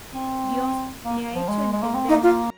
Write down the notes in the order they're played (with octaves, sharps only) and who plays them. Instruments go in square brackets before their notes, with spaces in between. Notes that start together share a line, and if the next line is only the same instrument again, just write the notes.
[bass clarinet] C4
A#3
F3
G#3
G#3
A#3
C4
[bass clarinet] A#3 [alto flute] D#4
[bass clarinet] A#3 [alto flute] F4